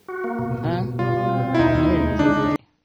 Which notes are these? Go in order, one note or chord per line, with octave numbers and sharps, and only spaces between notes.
F#4
A#3
B2
B2
B2
B2
G3 F4
B2
C4
B2
E4
D#2 D#4
D#2
G#3
G#3
C#3 D4
C#3